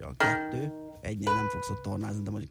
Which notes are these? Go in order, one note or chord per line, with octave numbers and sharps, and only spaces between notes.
D#3
B4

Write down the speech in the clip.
a kettő, egynél nem fogsz ott tornázni, de mondjuk